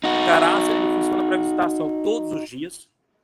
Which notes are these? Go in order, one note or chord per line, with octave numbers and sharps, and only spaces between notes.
D#4 F#4